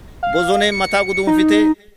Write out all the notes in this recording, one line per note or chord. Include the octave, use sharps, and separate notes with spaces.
F5
C#7
D#4